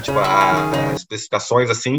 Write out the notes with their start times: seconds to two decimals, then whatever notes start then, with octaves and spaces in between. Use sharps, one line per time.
0.08 C#3 C#4
0.24 E4
0.41 C#4
0.51 D#3
0.57 G#4
0.73 C#3 D#4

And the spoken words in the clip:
Tipo, as especificações, assim.